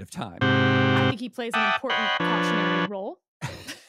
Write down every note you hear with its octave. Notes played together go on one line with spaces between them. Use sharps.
G#2 C3 C4 G4 C5 F#5
E5 F#5 G5 A5 D6 D#6
C#5 D#5 F#5 G5 B5 C6
F3 D4 B4 C#5